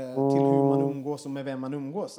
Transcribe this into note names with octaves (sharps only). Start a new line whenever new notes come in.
C#3